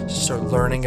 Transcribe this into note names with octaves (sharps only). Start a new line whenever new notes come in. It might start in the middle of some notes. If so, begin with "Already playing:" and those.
Already playing: F#1 E2 D#3 F#3 C#5
D#3
E2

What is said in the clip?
start learning